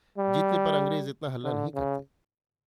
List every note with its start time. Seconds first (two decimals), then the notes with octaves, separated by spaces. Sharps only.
0.18 G3
1.44 D3
1.74 C#3